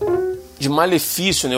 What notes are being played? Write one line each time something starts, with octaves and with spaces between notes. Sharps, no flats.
G#4
F4
F#4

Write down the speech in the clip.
de malefício, né?